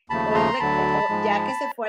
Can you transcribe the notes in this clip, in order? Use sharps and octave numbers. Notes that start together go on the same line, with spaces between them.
D#2 C#3 F3 A3 A5 B5
A#5 C6
D2 D3 F#3 A5 B5
G#2 F3 G#3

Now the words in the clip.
hoy, ya que se fue